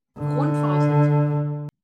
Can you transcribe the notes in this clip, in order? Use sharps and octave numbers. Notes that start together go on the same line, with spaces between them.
D3